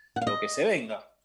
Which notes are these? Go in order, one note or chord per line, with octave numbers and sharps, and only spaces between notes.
F#5
F5
D#5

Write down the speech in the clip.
lo que se venga,